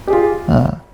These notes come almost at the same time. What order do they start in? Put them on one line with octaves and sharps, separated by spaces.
G4 G#4 F4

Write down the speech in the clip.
啊，